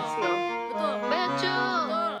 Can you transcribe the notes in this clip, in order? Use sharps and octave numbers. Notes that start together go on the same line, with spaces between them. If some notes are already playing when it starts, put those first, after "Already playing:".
Already playing: D#3
F4
A#3
G#3
B3
C#3
B3
G#3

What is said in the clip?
hasil. betul Betul. Betul,